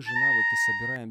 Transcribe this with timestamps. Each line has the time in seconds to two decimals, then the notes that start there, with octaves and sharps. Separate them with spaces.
0.07 A5
0.16 A#5